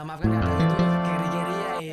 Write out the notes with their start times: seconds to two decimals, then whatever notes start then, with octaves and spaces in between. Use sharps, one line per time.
0.24 A2 A3 C4 F4 A4 D5
0.41 F2
0.59 E3
0.79 F3